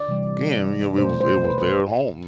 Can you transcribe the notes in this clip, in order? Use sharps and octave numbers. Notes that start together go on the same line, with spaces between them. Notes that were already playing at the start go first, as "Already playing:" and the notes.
Already playing: D5
C3 E3 G3
B2 A3 C5
C5
B4
C5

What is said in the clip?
again, you know, it was it was at home.